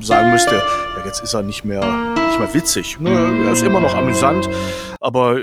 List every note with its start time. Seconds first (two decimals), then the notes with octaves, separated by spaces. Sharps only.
0.11 F4
0.47 D5
1.82 A#3
2.16 E4
3.07 A#2 E4 C5
3.81 F#2